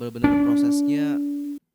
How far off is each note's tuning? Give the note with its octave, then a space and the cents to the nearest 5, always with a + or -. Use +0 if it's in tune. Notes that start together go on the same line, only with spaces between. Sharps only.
D4 -35